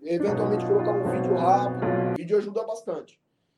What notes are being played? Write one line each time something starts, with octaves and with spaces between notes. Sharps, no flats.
D4
B1 B2 D#4
F4
F4
B1 B2 C4
B3
B3
B1 B2 F4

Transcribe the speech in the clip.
Eventualmente colocar um vídeo rápido, vídeo ajuda bastante.